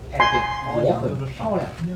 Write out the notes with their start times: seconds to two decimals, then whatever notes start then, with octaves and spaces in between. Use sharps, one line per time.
0.20 G#5 C6